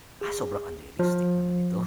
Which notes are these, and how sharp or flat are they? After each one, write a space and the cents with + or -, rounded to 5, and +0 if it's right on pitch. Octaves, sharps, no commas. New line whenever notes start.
G#4 -30
F3 +25